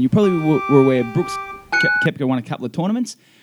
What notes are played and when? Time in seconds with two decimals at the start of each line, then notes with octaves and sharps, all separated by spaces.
0.23 G4 D6
1.73 G#5 F#6 C#7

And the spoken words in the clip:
You probably were aware Brooks Kep- Koepka won a couple of tournaments,